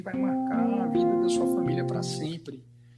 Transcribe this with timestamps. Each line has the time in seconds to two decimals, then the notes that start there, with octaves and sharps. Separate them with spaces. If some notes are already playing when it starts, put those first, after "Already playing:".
0.14 C4
0.53 A#3
0.95 F4
1.36 C4
1.66 C3
1.94 F3